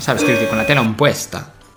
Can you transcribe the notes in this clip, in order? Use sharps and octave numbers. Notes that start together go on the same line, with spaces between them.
C#4 D4 A#4 C#5 E5 G6 D#7